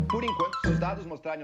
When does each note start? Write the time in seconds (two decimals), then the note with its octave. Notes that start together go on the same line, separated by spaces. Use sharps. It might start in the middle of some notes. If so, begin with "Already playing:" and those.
Already playing: D#2 D#3 F#3
0.10 B5
0.28 B5
0.40 C6
0.53 E6
0.64 B1 A2 E3 G6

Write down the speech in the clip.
Por enquanto, se os dados mostrarem